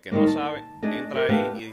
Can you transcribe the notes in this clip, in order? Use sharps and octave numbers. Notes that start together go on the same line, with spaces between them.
D#3 E3 G3 G#3 A#3
A5
A3 D4 G#4 A4 D#5
G4 A#4
A3 B3 D4 G4 B4 F5